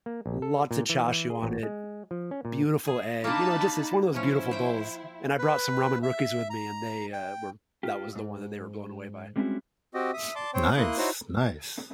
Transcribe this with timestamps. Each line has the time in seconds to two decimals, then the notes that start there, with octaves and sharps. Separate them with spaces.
0.06 A#3
0.26 A#1
0.42 A4
0.71 A#2
0.90 E3
1.07 E3
1.30 G#4
1.42 A1
1.63 G#3
2.11 F3
2.31 C#4
2.45 A#2
2.87 G#4
3.24 A#3 D4 D#4 A5 B5
4.14 F3 C#4 E4
4.51 C5 G5
5.39 B4
6.03 E5
6.50 A#5
7.13 G5
7.83 F4 G4
8.15 G#2
9.36 G3 G#3 C4 C#4 E4 F#4
9.94 C4 F#4 G4 D#5
10.13 E5 D#6
10.36 D5 A5 C6 D6
10.54 C4 C5 C#5 G5
10.77 A#3 E4 C6 D#6 F#6
10.97 D#4 E4 F#4 C5 C#5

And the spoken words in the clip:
lots of chashu on it, beautiful egg. You know, just it's one of those beautiful bowls. And I brought some ramen rookies with me, and they uh, were that was the one that they were blown away by. Nice, nice.